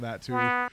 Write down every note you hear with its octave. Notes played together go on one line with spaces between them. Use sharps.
B3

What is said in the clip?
that too.